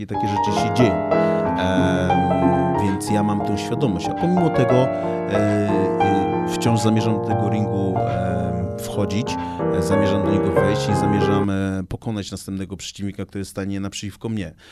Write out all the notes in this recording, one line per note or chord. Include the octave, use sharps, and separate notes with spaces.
G2 G#5
A#5
E3 G#3
F5
G2 E5
E3 G#3 E5
F2
C#3 F3
F2 G5
E5
C#3 F3
G5
G#2 A#5
E3 G#3 G#5
G#2 F5
E3 G#3
G2 G5
G5
F3 A#3 F5
C#5
G2 E5
F3 A#3
G#2 E5
F3 A#3
G#2 G5
F3 A#3
A#2 G#5
F3 A#3
A#2 G5
F3 A#3
A#2 F5
G#3
A#2
G#3
F2
E3 G3 A#3
F2 C#5
E3 G3 A#3
C#2 C5
C3 E3 G#3 G#4
G4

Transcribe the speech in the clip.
I takie rzeczy się dzieją. Więc ja mam tą świadomość, a pomimo tego e, wciąż zamierzam do tego ringu e, wchodzić, zamierzam do niego wejść i zamierzam e, pokonać następnego przeciwnika, który stanie naprzeciwko mnie.